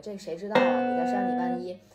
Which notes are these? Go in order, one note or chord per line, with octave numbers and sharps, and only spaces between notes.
B3 C5 A#5